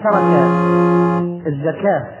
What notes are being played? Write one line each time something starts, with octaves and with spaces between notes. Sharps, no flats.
F3 C#4 F4 G#4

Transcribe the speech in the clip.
ترك الزكاة